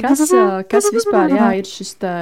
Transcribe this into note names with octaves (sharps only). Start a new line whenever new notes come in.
C#4
D#4
F#4
G#4
G#4
A#4
G#4
F#4
D#4
C#4
A#3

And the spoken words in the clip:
kas, uh, kas vispār jā, ir šis